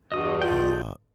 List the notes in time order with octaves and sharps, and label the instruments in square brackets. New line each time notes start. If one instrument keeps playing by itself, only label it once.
[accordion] E2 G2 [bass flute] F#4 [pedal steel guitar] D#5 D#6
[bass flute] F4 [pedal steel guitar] D5 G5